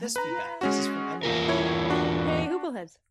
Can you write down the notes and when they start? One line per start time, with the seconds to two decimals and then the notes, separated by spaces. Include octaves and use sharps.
0.16 B4 A#5
0.61 G#3 C#4 F#4
1.23 E2 F4 A#4
1.48 E4 C#5
1.90 D4 F#4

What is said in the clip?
this feedback? Yeah. This is from Emily. Hey, Hoopleheads.